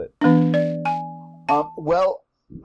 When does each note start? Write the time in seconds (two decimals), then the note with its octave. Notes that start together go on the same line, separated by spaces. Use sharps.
0.21 E3 B3 D4
0.54 D5
0.85 G#5
1.49 A5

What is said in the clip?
it. Um, well,